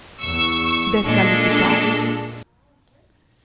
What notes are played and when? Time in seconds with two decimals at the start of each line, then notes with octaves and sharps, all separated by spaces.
0.20 E2 C#6 E6
1.05 A#2 G#3 D4 A4